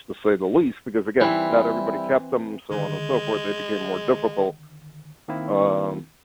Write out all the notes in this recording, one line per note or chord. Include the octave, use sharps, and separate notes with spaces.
E3 G3 C4 E4
D3 D#3 G#3
D#3 A#3 C4 E4